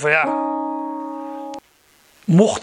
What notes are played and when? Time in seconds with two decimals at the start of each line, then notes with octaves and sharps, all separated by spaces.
0.23 C#4 D#4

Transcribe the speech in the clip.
van ja, mocht